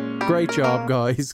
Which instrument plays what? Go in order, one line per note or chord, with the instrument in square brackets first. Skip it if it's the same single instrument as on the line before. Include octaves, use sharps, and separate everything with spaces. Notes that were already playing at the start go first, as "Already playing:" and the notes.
Already playing: [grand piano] A#2 G#3 C#4
[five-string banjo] G3 G4
A#4
A#3 A#4